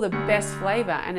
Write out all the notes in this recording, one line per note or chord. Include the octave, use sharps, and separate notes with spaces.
D2 G3 C#6 C#7